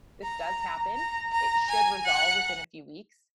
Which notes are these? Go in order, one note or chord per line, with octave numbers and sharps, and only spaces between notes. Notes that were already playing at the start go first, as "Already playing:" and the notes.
A#5
A#5
A#5
G#5
F#5